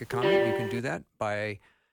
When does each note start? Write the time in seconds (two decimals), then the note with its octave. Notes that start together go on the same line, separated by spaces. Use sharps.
0.12 G4
0.23 G3 F4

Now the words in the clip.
a comment, you can do that by